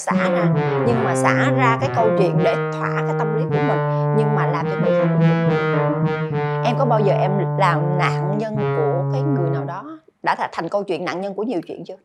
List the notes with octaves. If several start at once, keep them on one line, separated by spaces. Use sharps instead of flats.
F#3
F3
E3
D3
C#3
C3
B2
C3
B2
F3
D#3
D#3
D3
D#3
F3
E3
E3
D#3
D3
D#3
D#3
D3
C#3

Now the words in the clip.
xả ra. Nhưng mà xả ra cái câu chuyện để thỏa cái tâm lý của mình nhưng mà làm cho người khác bị tổn thương. Em có bao giờ em làm nạn nhân của cái người nào đó? Đã thành câu chuyện nạn nhân của nhiều chuyện chưa?